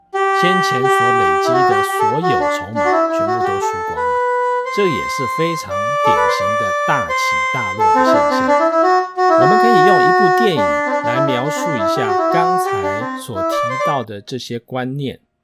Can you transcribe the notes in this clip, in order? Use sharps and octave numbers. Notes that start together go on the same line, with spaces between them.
G4
G4
E4
F#4
G4
G4
A4
F#4
D4
D4
F#4
E4
E4
F#4
F#4
G4
A4
B4
C5
D5
A4
B4
C5
D5
C5
A4
C4
E4
D4
C4
D4
E4
E4
F#4
F#4
E4
F#4
D4
C4
D4
D4
E4
D4
D4
C4
D4
E4
G4
F#4
E4
F#4
G4
D4
C4
E4
D5
C5
D5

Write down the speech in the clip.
先前所累积的所有筹码全部都输光了。这也是非常典型的大起大落的现象。我们可以用一部电影来描述一下刚才所提到的这些观念，